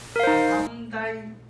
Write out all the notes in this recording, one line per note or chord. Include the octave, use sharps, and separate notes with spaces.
D#4 A#4 C5 F5